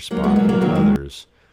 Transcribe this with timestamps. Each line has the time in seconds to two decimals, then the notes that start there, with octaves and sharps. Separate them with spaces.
0.11 F#3 A#3
0.24 G#3 B3
0.36 F#3 A#3
0.49 F#3 A#3
0.61 D#3 F#3
0.75 G#3